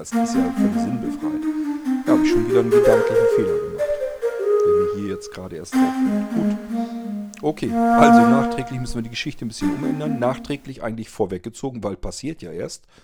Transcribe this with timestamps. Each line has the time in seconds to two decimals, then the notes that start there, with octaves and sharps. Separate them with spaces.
0.12 A#3
0.34 C4
0.56 G#3
0.72 A#3
1.04 D4
1.21 D#4
1.42 D#4
1.63 D4
1.85 C4
2.07 D#4
2.29 F4
2.49 G4
2.71 G#4
2.84 C5
2.93 A#4
3.14 A#4
3.31 G#4
3.47 G#4
3.79 D5
4.00 C5
4.22 A#4
4.39 G4
4.44 G#4
5.73 C4
6.05 G#3
6.30 A#3
6.37 G#3
6.69 A#3
7.03 G#3
7.66 A#3
9.61 D4
9.82 C4
10.04 A#3